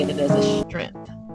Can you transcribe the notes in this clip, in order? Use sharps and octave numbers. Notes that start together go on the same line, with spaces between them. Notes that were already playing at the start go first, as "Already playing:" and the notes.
Already playing: F#2 D#3 F#3
F#2 D#3 G#3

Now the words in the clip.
at it as a strength